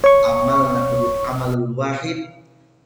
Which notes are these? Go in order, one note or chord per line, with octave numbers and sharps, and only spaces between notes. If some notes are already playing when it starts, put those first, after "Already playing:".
C#5 C#6